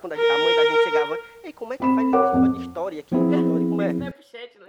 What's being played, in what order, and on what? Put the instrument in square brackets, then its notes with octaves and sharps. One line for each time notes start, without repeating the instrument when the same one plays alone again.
[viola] A#4
[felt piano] C4 B5 E7
A#4 C#5 F#5 D6
F2
[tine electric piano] F3 B3 C4 E4 G#4